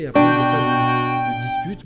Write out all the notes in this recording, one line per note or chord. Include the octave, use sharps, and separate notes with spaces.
B2 D4 F#4 G5